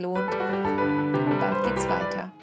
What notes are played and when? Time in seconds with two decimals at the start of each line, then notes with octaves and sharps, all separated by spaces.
0.15 G3 B4
0.28 A4
0.32 G3
0.40 F#4
0.49 G3 G4
0.64 G2 A4
0.78 B4
0.82 D3
0.89 B4
0.98 D3
1.14 C3 G4
1.27 G3 A4
1.39 B4
1.48 G3 C5
1.63 C2 B4
1.77 G4
1.80 G3
1.89 B4
2.00 D5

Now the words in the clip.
lohnt. Und bald geht's weiter.